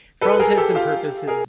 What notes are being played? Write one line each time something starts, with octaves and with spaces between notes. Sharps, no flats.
A4 B4
G#4 A#4
G4 A4
F4 G4
G#4 A#4